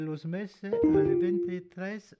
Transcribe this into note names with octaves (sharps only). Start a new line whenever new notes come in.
A#4
D#4
G4
F4